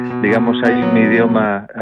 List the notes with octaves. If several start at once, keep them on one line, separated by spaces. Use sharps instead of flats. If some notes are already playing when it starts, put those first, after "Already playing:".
Already playing: B2
B2
B2
B2
B3
F#3
B2
B2